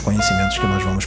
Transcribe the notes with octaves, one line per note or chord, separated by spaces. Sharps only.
F5
F#4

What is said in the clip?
conhecimentos que nós vamos